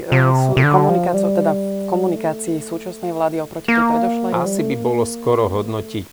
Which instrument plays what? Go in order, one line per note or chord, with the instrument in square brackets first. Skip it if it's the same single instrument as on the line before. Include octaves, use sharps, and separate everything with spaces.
[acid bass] C3
C3
D3
F3
G3
A3
A#3
F3
G3
A3
A#3
A3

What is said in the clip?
e, komunikáciou, teda komunikácii súčasnej vlády oproti tej predošlej? Asi by bolo skoro hodnotiť